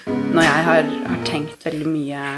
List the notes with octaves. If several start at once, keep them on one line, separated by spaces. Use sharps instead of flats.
G#2 C#3 B3
B3 C#4 G#4 A4
G#1 A#2
A#4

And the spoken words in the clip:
når jeg har, har tenkt veldig mye